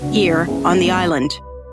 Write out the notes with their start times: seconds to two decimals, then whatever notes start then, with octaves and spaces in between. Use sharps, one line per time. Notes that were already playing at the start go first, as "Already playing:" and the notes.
Already playing: F#1 D4 F#4
0.11 G#1
0.29 C#3
0.47 F#2 E4 G#4
0.67 G#1
0.84 G#1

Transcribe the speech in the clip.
here on the island.